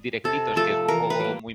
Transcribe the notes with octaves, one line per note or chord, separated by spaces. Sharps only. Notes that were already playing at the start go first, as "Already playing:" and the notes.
C3 A4
F3 A3 A4
E3 A#4
B4
G3 A#3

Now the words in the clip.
directitos, que es un juego muy